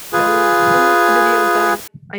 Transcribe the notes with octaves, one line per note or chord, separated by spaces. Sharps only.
F4 G#4 B4 G#5